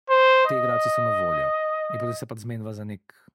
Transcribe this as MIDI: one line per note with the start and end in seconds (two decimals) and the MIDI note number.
0.10 0.46 72
0.47 2.17 75